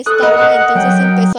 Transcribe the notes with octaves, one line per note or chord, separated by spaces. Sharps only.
A4 D#6 F#6
A#4 D#5 F#5
F#3 G5